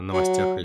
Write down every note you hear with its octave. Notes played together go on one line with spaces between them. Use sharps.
F#3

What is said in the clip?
новостях или